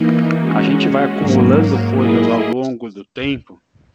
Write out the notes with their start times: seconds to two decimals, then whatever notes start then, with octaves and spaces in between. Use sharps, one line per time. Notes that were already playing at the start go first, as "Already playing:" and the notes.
Already playing: E3 A#3 D#4
0.39 G#3 C#4 F#4
1.17 G#2 F#3 A#3
1.93 A#3 E4 G#4 D#5